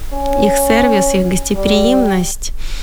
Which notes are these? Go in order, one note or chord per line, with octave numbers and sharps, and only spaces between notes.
C#4
G3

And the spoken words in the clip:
их сервис, их гостеприимность,